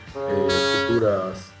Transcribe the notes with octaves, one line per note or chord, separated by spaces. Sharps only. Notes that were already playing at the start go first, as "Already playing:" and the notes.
C#3
C#4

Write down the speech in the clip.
eh, futuras.